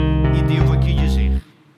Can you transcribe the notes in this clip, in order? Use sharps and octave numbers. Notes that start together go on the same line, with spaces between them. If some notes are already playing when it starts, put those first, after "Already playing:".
Already playing: C2 D#3
C3
C2
C2